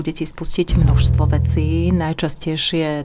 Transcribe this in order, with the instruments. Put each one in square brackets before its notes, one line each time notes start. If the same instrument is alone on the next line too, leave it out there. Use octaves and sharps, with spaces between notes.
[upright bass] B1 E2